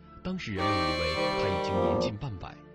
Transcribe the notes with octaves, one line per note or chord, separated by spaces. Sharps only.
D#4 G4 C5 D5 C#6
C3 D#3 G3
E2 F3 A#3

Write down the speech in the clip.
当时人们以为他已经年近半百。